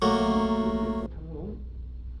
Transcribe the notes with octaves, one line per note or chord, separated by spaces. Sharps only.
F#3 A3 A#3